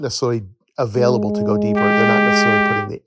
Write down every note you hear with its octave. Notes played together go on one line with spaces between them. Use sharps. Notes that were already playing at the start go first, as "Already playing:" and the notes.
G#3
G4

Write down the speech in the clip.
necessarily available to go deeper. They're not necessarily putting the